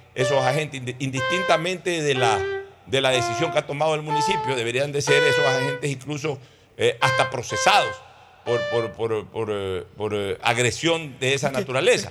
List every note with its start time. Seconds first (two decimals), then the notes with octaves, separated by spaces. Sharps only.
0.21 D5
1.18 C5
2.15 G4
3.13 F4
4.09 A4
5.07 B4
7.02 C5
7.51 C5
8.48 D5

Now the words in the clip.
esos agentes, indistintamente de la, de la decisión que ha tomado el municipio, deberían de ser esos agentes incluso eh, hasta procesados por, por, eh, eh, agresión de esa naturaleza.